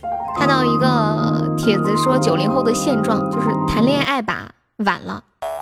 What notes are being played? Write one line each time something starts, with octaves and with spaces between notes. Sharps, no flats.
F5
G5
A#5
C6
F2 D#3 A#3 D#6
D#6
C6
D#6
F2 D#3 A#3
F2 D#3 A#3
F2 D#3 A#3 F6
D#6
C6
C6
G2 D#3 C4 A#5
F5
G5
C6
G2 D#3 C4 D#6
G2 D#3 C4 F6
D#6
G2 D#3 C4 C6
A#5
C6
F1 D#2 D#3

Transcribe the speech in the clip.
看到一个帖子说，九零后的现状就是谈恋爱吧晚了，